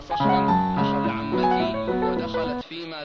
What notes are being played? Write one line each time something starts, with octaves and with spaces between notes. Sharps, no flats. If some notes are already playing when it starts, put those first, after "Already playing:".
G#5
C#3 G#3
F#5
F#2 A5
C#3 G#3
A2
F#3 B3
G#5
F#5
A2 E5
C#5
F#3 B3 B4
A4
A2 B4
B4
B3